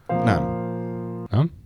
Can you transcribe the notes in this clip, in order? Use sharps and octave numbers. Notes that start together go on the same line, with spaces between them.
A#2 F3 A#3 C5 F5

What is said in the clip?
Nem. Nem?